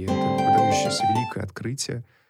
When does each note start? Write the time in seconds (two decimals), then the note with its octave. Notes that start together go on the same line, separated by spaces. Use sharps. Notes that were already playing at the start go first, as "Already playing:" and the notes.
0.08 D2 D3 G3 C4 C5
0.38 G5
0.58 C5
0.71 D5
0.85 F5
1.00 G5
1.15 A5